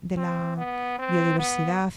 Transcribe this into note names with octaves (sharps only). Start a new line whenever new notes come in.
C4
B3
C4
B3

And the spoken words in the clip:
la biodiversidad